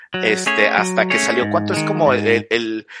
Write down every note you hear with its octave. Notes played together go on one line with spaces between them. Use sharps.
F#3
A3 C#4 G#4 C#5
F#3
A3 C#4 G#4 C#5
G#2
D#3 G#3
G#2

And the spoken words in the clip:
este hasta que salió? ¿Cuánto es como el, el,